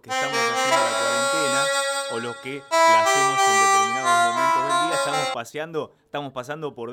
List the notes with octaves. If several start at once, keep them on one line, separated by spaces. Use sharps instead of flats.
C4
A#3
C4
E4
C#4
E4
G4
G4
F4
E4
F4
C#4
C4